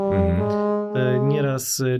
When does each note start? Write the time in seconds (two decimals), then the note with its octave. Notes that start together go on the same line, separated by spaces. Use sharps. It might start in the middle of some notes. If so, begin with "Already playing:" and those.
Already playing: G3
0.38 G#3
0.92 G#3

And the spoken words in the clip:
Mhm. Te nieraz